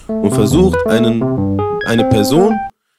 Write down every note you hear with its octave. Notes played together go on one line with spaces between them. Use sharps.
A3
C3
E2
B4
A3
C3
G2
G#4
G#6
C4
A#3
G5